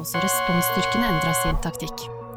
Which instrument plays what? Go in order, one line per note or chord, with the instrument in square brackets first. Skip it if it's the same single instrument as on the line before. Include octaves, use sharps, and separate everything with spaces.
[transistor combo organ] C#5 F#5 C6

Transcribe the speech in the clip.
også responsstyrkene endra sin taktikk.